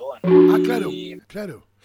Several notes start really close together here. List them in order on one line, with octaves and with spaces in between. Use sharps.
F3 F#4 D4 F4